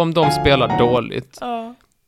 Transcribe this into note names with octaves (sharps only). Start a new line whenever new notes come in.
D2 D3 F3 F5 G#5
F1 D#2 D#3 F#3 F#5 A#5